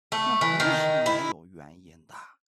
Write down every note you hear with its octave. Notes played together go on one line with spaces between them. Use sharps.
A3
E3
D#3
E4